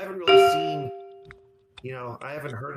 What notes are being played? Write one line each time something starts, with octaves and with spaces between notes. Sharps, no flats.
G4 F5